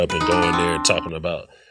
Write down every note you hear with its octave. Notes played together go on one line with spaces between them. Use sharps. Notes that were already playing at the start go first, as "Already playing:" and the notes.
B4
D#4
D4
B3
C4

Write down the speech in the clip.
up and going there and talking about